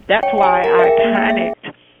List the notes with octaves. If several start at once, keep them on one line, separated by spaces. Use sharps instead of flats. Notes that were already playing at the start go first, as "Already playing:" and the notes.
C#5 G5
G5
G4 G#5
A#4 A#5
E5
G#4 G5
E5
A#3
G5
G#4 E5